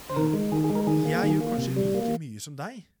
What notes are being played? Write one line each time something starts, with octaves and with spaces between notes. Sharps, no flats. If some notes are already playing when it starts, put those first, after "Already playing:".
C5
D#3 A#4
G#3
D#3 G#4
G#4
G#3
A#4
D#3 G#4
A#3
D#3
A#3
C3
G3
A#3